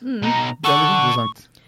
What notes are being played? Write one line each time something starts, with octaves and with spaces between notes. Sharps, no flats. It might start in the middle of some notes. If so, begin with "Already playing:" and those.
B2 D#4 A#5
A4 D5 F#5 C#6